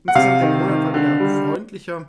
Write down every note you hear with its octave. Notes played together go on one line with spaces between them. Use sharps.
F#5
C3 F5
D#3
D#3
D3
G3